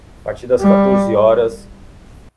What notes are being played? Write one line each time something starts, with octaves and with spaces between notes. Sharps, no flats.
G3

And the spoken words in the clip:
a partir das 14 horas,